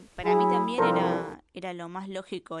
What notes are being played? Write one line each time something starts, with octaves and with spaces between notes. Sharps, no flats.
F#3 E4 G#4
C2 G2 F3 A4 A#4 C5